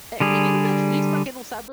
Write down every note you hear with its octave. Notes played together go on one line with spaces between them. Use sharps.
D3 G3 G#4